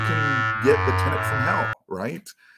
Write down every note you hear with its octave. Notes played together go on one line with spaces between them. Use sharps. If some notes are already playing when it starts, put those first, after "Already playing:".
Already playing: A2
F#2
A2